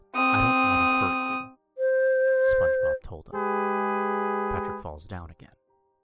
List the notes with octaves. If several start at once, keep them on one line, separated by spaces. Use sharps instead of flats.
C4 D#6
C5
G#3 G4 G#4 B4